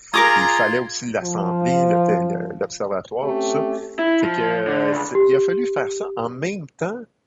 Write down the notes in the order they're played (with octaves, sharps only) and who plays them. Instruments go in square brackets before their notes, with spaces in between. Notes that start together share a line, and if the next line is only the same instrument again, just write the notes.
[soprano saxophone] F4 [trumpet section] G#4 F5 A#5 [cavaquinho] A#4 D6 D#6 [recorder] G#6
[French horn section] F3
A3 C4 C#4 G4
[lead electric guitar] E4
F3
D3
C#2
[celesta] G4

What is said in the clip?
il fallait aussi l'assembler, l'observatoire, tout ça. Fait que il a fallu faire ça en même temps